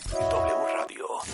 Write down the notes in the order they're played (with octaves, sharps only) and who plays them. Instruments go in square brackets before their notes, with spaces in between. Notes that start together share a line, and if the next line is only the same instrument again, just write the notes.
[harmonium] E4 F#4 C#5 D#5 E5